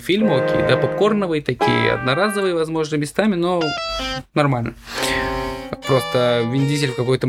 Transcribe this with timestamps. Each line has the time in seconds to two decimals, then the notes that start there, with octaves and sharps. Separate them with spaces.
0.21 D#3 F3 G#3 C5
1.61 G3 E4 G#4
1.95 G4
3.62 F5
3.78 E5
3.99 C4
4.95 C3 C4 C#4
5.83 E3 D5
6.57 A#4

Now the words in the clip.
фильмы, окей, да, попкорновые такие, одноразовые, возможно, местами, но нормально. Просто Вин Дизель в какой-то